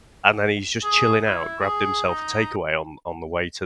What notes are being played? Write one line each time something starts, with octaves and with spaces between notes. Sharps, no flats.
G#4
E4
G#4
D#4